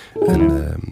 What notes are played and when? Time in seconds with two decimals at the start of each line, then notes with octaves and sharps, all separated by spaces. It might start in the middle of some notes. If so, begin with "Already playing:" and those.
0.16 A4
0.22 G#4
0.28 F#3
0.34 E3
0.40 E4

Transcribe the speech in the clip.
En ja.